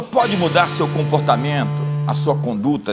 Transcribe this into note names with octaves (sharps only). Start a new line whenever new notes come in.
D3 F4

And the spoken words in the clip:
pode mudar seu comportamento, a sua conduta,